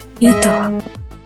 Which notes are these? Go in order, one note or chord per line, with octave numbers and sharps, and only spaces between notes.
G#3 D#5 E5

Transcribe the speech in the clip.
этого